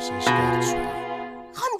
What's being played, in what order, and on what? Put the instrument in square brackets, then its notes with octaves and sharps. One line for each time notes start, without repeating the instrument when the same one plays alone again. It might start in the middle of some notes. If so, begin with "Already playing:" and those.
Already playing: [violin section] B3 F4 G#4
[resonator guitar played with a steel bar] B2